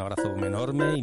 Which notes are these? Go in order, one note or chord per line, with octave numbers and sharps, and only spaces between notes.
E4 F4 C5 D5
E4 B4
E4 F#4 B4 C#5 D#5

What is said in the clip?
abrazo enorme y